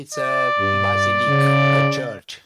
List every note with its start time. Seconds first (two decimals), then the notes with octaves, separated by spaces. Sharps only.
0.15 D5
0.58 G2
1.28 C#3